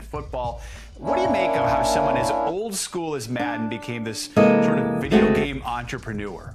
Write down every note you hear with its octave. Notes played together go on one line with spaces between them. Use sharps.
A#3 C#4 D4 E4
D4
C3 E3 G#3 A#3 A4 D#5
G#3 A3 C4 F#4 G#4